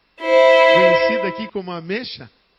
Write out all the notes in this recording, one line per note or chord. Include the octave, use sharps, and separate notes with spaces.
E4 C5